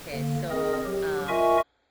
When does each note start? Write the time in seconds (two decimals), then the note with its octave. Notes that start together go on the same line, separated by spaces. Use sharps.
0.12 D3 A#3
0.50 C4 G#4 A#4 D#5
0.85 F#3 G4
1.28 F4 A#4 D#5 E5 G#5 C#6